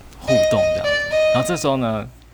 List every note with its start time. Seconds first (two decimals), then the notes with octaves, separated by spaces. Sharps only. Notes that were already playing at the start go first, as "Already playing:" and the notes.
0.28 D#5
0.56 D#5
0.84 D5
1.11 D#5